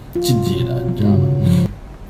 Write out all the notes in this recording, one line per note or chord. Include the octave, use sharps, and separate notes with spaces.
F4
C3
F#3
B2
F#3
C#3
F3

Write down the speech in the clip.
禁忌的，你知道吗？嗯嗯